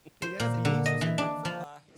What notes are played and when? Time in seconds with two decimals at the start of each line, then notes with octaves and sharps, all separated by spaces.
0.22 C5
0.40 A#2
0.65 D3
0.86 D#5
1.01 E3
1.18 D4
1.45 F3